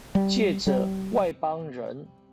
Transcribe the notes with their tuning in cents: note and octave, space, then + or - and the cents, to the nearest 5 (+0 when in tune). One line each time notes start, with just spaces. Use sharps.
G3 -10
G3 -35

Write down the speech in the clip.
借着外邦人